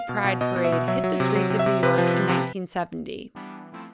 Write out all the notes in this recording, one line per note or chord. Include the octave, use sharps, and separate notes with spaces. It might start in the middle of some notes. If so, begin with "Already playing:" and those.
Already playing: F5
B2
B2
B2 D#5
B2
E5
B2
F#3 E5
F#3
C3
F#3
C3
E5
C3
C3 B4
F3
C3
C3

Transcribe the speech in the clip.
pride parade hit the streets of New York in 1970.